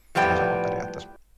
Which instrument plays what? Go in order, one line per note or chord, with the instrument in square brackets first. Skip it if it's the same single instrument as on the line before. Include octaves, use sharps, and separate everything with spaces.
[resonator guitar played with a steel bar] A2 F3 G3 B3 G5